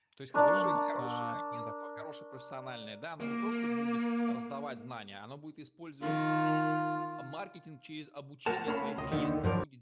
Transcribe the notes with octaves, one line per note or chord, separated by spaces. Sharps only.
D4 A#4 A#5 C#6
A#3
D#3 F4
A#4 F#5 A5
A3 C#4 F5 B5
C#2 D#5
D#2 B2 D3 D#3
G2 F3 F#3 A#4 D5